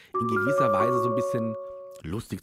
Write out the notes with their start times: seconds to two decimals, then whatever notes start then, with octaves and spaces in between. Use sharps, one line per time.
0.14 F#4 D6
0.32 F#4 F6
0.47 C#5
0.58 D6
0.63 C#5
0.80 F#4 C#6
0.95 F#4
1.12 C#5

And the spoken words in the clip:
in gewisser Weise so ein bisschen lustig